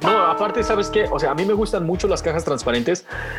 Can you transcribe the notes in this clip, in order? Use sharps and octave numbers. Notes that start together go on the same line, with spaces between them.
D#4 A4